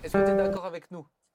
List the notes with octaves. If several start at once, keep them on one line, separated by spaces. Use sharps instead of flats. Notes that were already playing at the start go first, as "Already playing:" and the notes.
G3